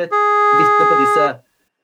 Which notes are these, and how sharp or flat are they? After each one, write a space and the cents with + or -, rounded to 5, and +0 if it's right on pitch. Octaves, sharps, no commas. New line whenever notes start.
G#4 +0